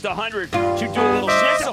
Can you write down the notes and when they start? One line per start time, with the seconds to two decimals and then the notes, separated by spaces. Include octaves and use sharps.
0.53 G2 F4
0.96 B3 G#4 G#5
1.27 C5 D#5 E5 D6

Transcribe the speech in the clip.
to 100 to do a little schnitzel.